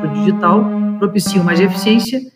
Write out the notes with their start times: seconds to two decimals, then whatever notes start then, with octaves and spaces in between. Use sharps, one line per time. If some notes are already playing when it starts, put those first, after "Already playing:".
Already playing: G#3
1.26 G3
1.50 F#3
1.74 G3
1.87 G3